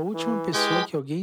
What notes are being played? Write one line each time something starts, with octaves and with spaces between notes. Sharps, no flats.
E3
G#3 E4 G4 B4 G5 G#5